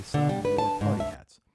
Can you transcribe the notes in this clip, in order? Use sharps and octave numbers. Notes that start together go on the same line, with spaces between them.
D3
G3
B4
A5
G#2
E5